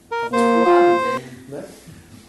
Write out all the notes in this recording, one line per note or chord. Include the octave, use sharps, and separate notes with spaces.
A#4
A#3 C5
F4